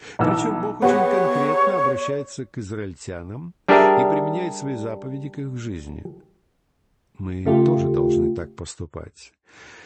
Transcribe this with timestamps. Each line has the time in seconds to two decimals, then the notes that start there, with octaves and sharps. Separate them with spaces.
0.19 B1 E3 E6
0.82 B3 G4 G#4 C#5
3.68 G3 D4 G4 G#4 A#4 E5
7.45 C#3 A3 F4 G4